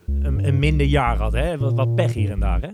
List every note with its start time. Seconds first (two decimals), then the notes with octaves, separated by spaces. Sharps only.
0.08 C#2
0.36 G2
0.63 C2
1.06 A1
1.60 A#2
2.17 G2
2.37 A1